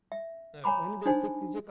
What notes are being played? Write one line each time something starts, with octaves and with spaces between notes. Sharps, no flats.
E5
C#5 G#5 A#5 B5 D6
D4 D#4 C5 G#5